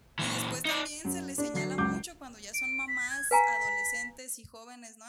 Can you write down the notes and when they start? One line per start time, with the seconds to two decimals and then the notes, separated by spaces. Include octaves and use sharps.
0.19 A#2 E3
0.65 D#4 D5
1.05 F#2
1.38 D4
1.54 D3 F#3 C7
1.78 C#2 F#2 D6 G6
2.54 D7
2.88 B6
3.10 G#6
3.31 B4 G#5 A#5 B6